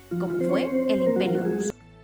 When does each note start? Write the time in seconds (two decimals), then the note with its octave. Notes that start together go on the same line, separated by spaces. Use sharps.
0.11 F3 F4
0.30 F3 F4
0.40 C4 C5
0.49 C#4 C#5
0.59 C4 C5
1.06 A#3 A#4
1.16 F#3 F#4
1.26 F3 F4
1.35 F#3 F#4
1.45 G#3 G#4